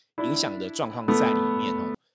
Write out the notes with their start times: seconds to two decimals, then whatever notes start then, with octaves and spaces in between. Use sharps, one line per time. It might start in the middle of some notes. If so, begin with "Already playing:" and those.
0.18 D4 E4
1.08 A3 B3